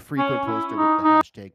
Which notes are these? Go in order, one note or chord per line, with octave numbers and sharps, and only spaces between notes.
C#4
E4
D#4
D#4